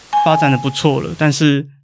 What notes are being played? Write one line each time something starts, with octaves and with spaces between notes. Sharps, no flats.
G#5